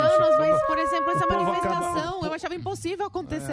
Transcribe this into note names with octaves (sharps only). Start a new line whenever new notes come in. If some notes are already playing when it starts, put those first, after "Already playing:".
Already playing: D#5
C#5
F4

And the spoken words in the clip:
anos, mas, por exemplo, o essa povo acaba- manifestação o eu achava impossível acontecer.